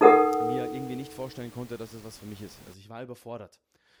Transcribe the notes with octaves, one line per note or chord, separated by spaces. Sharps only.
D#4 A4 A#4 F#5 D#6